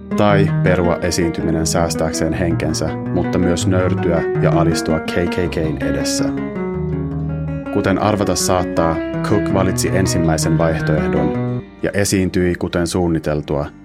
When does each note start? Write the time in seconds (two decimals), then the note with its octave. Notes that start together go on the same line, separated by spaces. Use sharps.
0.11 G#3
0.29 D#3
0.48 D#3
0.66 A#3
0.84 A#3
1.03 A#3
1.22 A#3
1.40 G#3
1.59 D#2
1.77 B3
1.95 B3
2.13 E4
2.32 B1
2.50 A#2
2.69 A#2
2.88 B3
3.06 B2
3.24 B3
3.43 B3
3.61 G#2
3.79 F#3
3.98 F#4
4.17 F#4
4.35 D#3
4.53 E4
4.71 A#3
4.90 A#3
5.08 A#3
5.27 A#3
5.45 C#2
5.64 C#2
5.82 C#4
6.00 C#4
6.19 C#3
6.37 G#3
6.55 F#3
6.74 D#2
6.92 C#3
7.11 D#2
7.29 C#4
7.48 C#4
7.66 C#4
7.84 G#3
8.03 C#4
8.21 F#4
8.40 F#3
8.58 C#4
8.77 E4
8.95 E4
9.14 E3
9.32 E4
9.50 B2
9.69 B2
9.87 B2
10.05 D#4
10.24 D#2
10.42 D#3
10.60 D#3
10.79 D#3
10.98 F#3
11.16 B3
11.34 B2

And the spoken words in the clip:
tai perua esiintyminen säästääkseen henkensä, mutta myös nöyrtyä ja alistua KKKn edessä. Kuten arvata saattaa, Cook valitsi ensimmäisen vaihtoehdon ja esiintyi kuten suunniteltua,